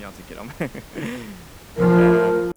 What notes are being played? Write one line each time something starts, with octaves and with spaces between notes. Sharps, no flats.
F3 A#4